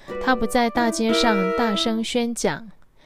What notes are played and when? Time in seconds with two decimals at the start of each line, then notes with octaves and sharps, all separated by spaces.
0.08 G3 F#4 B4 D5
0.75 D#4 E4
1.09 E4 G4 A#4 E5
1.74 E4